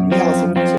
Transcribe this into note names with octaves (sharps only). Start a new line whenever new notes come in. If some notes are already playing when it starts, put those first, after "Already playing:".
Already playing: F#2
F3 C4
F3 C4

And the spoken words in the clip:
minha relação com você